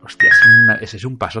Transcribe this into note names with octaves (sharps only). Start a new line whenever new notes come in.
A#6
G#6
G#6